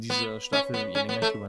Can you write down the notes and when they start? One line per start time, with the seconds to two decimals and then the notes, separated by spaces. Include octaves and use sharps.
0.10 B3
0.53 C#4
0.74 B3
0.95 C#4
1.09 B3
1.22 A3